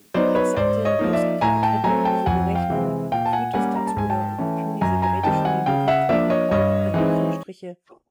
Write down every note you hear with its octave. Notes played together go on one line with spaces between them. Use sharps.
F#3 B3 D#4 C5 D5
B4 C#5
G#2 C5 D5
C#5 D#5
F3 A#3 D#4
D5 E5
A2 G#5 A#5
G5 A5
F#3 A3 C4 G#5 A#5
G5 A5
F2 F#5 G#5
F5 G5
C3 E3 G#3 C4
A#2 F5 G5
A5
F#5 G#5
G3 A#3 C#4 F#5 G#5
A#5
A5
G#2 G#5
G5 A5
E3 A3 C#4
F#2 G#5 A#5
G#5 A#5
D#3 G3 C4 D#4 G5 A5
F#5 G#5
C#3 F5 G5
E5 F#5
F3 A#3 D4 D5 E5
C#5 D#5
G2 C#5 D#5
E3 G#3 C4 D#4